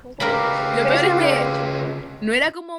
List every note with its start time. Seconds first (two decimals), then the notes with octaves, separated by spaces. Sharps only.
0.20 C#3 G4 A#4 B4 D5 E5 F5 B5